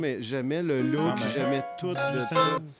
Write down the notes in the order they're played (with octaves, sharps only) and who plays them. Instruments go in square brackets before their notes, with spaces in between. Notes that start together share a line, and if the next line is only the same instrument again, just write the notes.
[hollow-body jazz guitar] D#4
G#3
D5 E5
B4 C#5 F5
[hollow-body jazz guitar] C#5 [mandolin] F5 G#5
[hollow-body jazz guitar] D2 D#5 [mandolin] A4 C5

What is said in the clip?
mais j'aimais le look, j'aimais tout de 1800, ça.